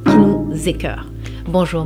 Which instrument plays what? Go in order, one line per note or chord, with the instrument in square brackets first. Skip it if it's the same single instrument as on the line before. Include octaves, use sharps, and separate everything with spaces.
[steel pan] D3 G3 G#3 C#4 D#4 F4